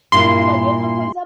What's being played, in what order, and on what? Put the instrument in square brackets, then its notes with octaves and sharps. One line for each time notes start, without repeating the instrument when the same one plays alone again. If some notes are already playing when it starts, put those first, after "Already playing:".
[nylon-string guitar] G2 A#2 E4 [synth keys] C6